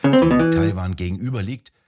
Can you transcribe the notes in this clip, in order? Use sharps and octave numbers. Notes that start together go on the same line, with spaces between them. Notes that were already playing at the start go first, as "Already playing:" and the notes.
C#3
C4
E3
B2
E3